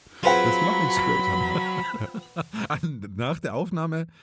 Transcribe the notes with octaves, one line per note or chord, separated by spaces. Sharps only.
F#3 C4 F4 G#4 B4 F#5 B5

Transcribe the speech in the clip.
das mache ich später mal. Nach der Aufnahme